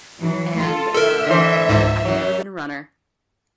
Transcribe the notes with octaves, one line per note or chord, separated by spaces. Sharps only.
E3 F#3
F4 A4
A4 A#4 E5
D3 E3 C5
C#2 G#2
F#2 F#3